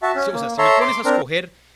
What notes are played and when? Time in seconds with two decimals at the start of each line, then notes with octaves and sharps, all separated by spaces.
0.02 F#4 E5 A5
0.15 C#4
0.33 A#3
0.58 A4 C#5 E5 A#5 C6
0.81 C6 D6
1.05 C4 D4 A#4